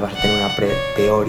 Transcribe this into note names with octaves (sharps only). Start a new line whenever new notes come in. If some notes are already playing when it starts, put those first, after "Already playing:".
F#5
C#5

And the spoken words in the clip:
vas a tener una peor